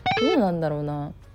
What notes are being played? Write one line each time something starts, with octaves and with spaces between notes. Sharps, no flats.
F#5
G5
A4